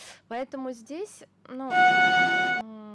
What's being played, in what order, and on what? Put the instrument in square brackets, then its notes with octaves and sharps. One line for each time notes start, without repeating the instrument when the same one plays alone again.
[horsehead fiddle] F#5